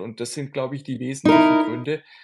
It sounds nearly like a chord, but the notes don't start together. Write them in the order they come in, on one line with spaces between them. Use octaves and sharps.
D#4 A#4 E4